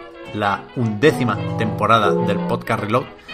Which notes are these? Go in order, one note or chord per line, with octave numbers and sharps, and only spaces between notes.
D3 F3 B3
G2 A#2 E3
F3 F4 G#4 B4